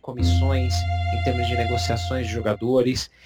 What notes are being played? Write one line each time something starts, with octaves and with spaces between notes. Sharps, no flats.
F2 F5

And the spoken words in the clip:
comissões em termos de negociações de jogadores,